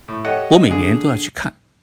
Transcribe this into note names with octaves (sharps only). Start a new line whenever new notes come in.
A2
G4 A4 C#5 D#5 F#5
D#5
D3 G#4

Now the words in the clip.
我每年都要去看，